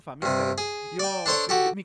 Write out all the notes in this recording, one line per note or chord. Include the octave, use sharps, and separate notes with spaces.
G2 C3
G#4
D5 G5
D4 A4 C5 C#5 C6
F#4 G4 A4